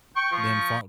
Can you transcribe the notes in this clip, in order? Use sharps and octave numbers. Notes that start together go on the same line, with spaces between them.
G5 C#6
F3 C#6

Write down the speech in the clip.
them follow?